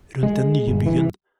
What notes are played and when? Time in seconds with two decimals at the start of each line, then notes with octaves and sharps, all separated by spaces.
0.23 G#3
0.68 G1
0.86 E3